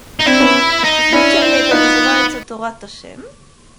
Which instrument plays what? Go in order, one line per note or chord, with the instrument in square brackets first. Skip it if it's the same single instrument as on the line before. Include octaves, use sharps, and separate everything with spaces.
[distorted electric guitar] D#4
[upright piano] C4 D4 [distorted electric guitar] E4
[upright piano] B3 C#4
[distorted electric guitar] D#4
[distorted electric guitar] C#4 [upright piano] D4 E4
[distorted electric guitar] C4
[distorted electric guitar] B3 [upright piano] D#4 F4